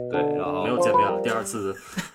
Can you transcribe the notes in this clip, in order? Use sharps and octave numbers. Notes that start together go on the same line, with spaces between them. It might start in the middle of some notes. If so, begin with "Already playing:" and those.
Already playing: B2
D3 A4
D3
F3 C5
B4
G3 A#4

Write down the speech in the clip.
对，然后没有见面了，第二次